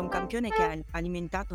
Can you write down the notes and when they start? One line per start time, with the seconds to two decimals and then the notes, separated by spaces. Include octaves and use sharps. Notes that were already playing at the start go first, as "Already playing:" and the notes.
Already playing: G2 D3 A3 C4
0.12 G4
0.51 A4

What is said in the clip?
un campione che ha alimentato